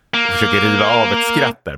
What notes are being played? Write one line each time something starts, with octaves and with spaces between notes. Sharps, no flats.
A#3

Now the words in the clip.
och försöker riva av ett skratt där.